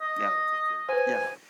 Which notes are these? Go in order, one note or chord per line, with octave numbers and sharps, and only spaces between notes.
D#5
B4 C5 G#5